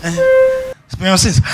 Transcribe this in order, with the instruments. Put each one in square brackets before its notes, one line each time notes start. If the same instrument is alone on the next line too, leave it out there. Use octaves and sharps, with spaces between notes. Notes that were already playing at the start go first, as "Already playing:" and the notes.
[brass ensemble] C5